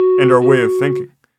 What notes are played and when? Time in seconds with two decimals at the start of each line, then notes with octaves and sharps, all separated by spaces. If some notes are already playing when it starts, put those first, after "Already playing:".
Already playing: F#4
0.41 F#4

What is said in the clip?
and our way of thinking.